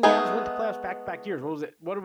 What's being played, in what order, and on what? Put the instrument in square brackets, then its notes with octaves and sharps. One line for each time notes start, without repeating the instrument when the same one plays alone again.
[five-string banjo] G#3 A3 B3 D#4 G#4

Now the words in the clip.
the Avs went to playoffs back back years? What was it? What did